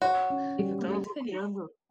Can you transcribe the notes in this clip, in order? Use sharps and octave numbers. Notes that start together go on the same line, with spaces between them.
F#4 C#5
C#4
G3
G4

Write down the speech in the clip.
Eu fico eu muito procurando...